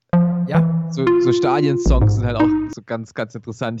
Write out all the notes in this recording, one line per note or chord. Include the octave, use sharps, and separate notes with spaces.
F3
E3
F4
A1
G#2
D#4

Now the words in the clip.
Ja? so, so Stadionsongs sind halt auch so ganz, ganz interessant.